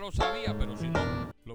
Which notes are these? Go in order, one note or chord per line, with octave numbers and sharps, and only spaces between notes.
A4 C#5 F5
G#2 G#3
E3
A1 F2 B2 D4 A#4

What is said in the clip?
lo sabía, pero si no, lo